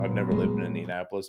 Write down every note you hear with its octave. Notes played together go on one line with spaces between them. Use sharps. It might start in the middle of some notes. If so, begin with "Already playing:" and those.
Already playing: A#2 F#3 B3
G#3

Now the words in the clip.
I've never lived in Indianapolis.